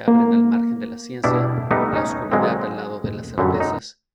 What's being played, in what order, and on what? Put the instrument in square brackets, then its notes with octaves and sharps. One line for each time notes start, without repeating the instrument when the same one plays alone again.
[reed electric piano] A#3
[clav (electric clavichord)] B2 G3 D4 E4
G3 A3 B3 D#4
C#4 D#4 C#5
D3 F#3 G#3 A#3 C4
F#2 D3 F#3 G3
D#4